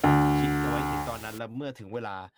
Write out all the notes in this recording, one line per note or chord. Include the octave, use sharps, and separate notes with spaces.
D2